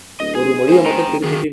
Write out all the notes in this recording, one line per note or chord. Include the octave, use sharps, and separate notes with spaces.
D1 D#5
G#4
E1 C5 G#5
G5 A#5
F#1
D#3 F#4 G#4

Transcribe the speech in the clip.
ஒரு மொழியை மட்டும் திணிச்சிட்டு